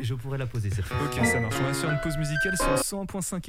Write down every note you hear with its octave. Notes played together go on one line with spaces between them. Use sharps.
B2
F2 A#3 B6
C#3 F4
E5 F#6
G6
B2 C#4 D#4 C5